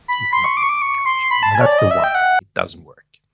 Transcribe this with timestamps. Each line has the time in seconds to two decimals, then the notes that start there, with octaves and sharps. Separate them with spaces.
0.08 B5
0.33 C6
0.44 C#6
0.57 D6
0.63 C#6
0.69 D6
0.82 C#6
1.06 C6
1.31 B5
1.43 A5
1.55 G#5
1.61 C#5
1.66 D5
1.79 D#5
1.91 E5
2.04 G5
2.15 F#5